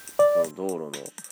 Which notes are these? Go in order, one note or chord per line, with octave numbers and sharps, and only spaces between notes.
D5